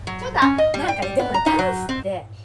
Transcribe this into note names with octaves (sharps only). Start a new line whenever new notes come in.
F#3
C#4
D#5
G3
G5
G3
B3
A#5
D#4
F#3
C4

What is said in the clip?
ちょっとなんかねでもねダンスって